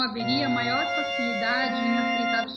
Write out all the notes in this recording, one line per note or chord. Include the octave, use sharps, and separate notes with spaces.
B2 F5
C#5
A#3 C4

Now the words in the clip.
haveria maior facilidade em aceitar os